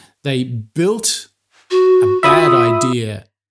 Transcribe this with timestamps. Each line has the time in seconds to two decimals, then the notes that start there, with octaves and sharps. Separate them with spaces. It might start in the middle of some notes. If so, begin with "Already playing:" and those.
1.71 F#4
2.23 F4 E5 B5 D#6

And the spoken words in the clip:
They built a bad idea